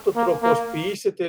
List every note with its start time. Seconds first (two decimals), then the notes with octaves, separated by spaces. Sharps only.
0.16 A#3
0.43 A#3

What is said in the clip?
το τροποσποιήσετε